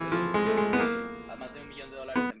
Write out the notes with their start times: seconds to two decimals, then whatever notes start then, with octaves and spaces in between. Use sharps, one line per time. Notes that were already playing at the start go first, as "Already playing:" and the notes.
Already playing: E3
0.12 F3
0.34 G#3
0.47 A3
0.57 G#3
0.73 B3
0.80 A#3
2.16 B3